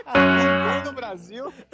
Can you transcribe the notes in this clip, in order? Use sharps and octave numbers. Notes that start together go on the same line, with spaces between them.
F#2 C#4 C#5 F#6 D#7